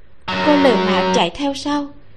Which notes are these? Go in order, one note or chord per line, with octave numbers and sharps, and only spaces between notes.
F#2 F#3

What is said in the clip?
Cô liều mạng chạy theo sau,